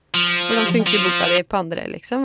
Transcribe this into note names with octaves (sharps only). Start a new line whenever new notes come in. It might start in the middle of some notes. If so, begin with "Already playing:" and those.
F3
F3